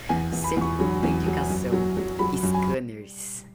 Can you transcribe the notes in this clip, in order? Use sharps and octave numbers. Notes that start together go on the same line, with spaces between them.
E2 G#5
E2
B5
E2 C#6
F#3
E2
F#3
F#2
F#3
F#3
F#3 B5
F#2
G#5